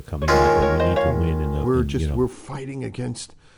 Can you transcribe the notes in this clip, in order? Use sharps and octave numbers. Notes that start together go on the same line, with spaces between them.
C#5
D#3 G#3 C#4 F4 C5
A#4 C#5
A#4 C#5
C5 D#5
C#5 F5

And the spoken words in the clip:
coming up Right. and we need to win. In the, We're in, just you know, we're fighting against